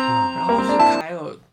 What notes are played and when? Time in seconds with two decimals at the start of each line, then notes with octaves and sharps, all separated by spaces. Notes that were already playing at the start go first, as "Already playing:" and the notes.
Already playing: C4 A#5
0.49 A#3
0.58 C4
0.69 D4
0.79 E4 A5